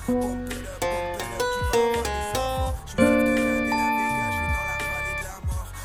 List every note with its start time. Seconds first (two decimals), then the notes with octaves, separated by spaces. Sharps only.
0.08 B3
0.82 F3
1.20 A#2
1.40 B4
1.73 A#3
2.05 G#3
2.35 C4
2.98 A#3 D4 C5 D5
3.72 A5